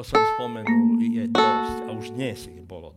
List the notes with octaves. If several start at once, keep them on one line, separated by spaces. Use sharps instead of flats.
A4
A3 A#3 A#6
F#4 A4